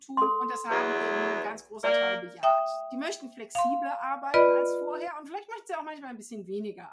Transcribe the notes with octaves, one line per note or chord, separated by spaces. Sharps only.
A4 C6
E2 E3 F#3
A#3 A#4 D5
E5 G5 D#6
F5 C6
F4 B4 D5 D#5 B5